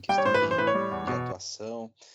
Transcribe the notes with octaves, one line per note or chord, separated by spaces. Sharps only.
G3 G5
C#5
A2 C5
B4
E3
C5
A2 B4
C#5
G3
E2
B2